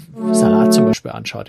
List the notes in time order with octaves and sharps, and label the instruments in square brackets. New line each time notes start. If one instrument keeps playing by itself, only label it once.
[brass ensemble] D3 F#3 A3